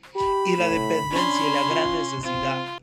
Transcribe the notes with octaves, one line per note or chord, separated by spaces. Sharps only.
G4 B5
A2
C#4 D4 C6
F4
C4 F4 C6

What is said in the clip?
y la dependencia y la gran necesidad